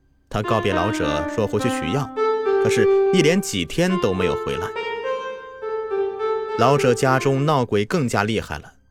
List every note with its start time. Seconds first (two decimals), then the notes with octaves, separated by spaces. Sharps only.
0.44 F4
0.73 D#4
1.02 D4
1.59 C4
2.17 A4
2.45 G4
2.74 G4
3.90 F4
4.18 A4
4.47 A4
4.76 A#4
5.04 C5
5.62 A4
5.91 G4
6.19 A4
6.49 A4
6.77 G4
7.06 F4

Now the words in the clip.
他告别老者，说回去取药，可是，一连几天都没有回来。老者家中闹鬼更加厉害了，